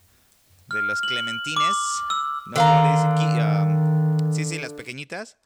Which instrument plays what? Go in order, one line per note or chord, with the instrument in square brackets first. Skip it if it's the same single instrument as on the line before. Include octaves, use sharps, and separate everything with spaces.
[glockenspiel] F6
F#7
D6
E6
[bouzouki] D3 F5 A#5 [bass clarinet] D#3